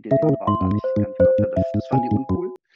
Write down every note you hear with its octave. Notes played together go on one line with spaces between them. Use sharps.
C#3 E5
D#3
C#3
G#2 C6
F#2
G#2
C5
G#2
F#2 C5
G#2
F#2 E5
G#2
C3 G#5
G#2
F#2 F#4